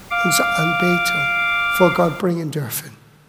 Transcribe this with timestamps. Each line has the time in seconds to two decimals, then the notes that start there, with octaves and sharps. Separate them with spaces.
0.11 F5 D6